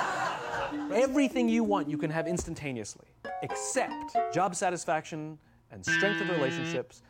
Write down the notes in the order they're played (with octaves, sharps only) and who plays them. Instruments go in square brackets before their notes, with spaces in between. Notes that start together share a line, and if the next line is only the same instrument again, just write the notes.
[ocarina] C#5
D4
D4
D#5
E4
D#4
D4
D4
E5
[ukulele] C#5 F5 F#5
G#4 C5 G5 B5
E4 E5
D4 A#5
F#4 A4 F5
[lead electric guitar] E3 [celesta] G6 A6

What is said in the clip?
Everything you want, you can have instantaneously, except job satisfaction and strength of relationships.